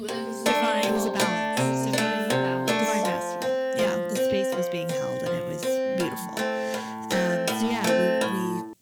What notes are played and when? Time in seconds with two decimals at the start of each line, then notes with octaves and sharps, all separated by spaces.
0.08 C3
0.46 A3 D4
0.83 C3
1.20 A3 D4
1.57 C3
1.93 A3 D4
2.30 C3
2.68 A3 D4
3.05 F3
3.42 C4
3.79 F3
4.15 C4
4.52 F3
4.89 C4
5.26 F3
5.63 C4
6.00 A2
6.37 A3 C4
6.74 A2
7.11 A3 C4
7.48 A2
7.84 A3 C4
8.21 A2